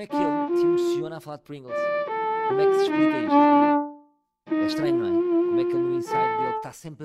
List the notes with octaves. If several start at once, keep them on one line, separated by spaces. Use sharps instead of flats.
D4
F4
D5
A4
G4
D#4
D4
D#4
F4
A4